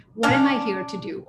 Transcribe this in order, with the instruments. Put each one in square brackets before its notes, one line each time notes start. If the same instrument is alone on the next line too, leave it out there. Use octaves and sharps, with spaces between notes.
[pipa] C#4 D4 F5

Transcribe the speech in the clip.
What am I here to do?